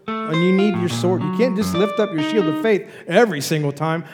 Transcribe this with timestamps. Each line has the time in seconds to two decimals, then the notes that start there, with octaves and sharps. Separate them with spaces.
0.08 A3
0.34 C5
0.59 F4
0.74 A2
0.90 A#2
1.21 F#3
1.61 F#2
1.75 D5
2.18 D#4
2.41 D#4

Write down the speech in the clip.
and you need your sword. You can't just lift up your shield of faith every single time.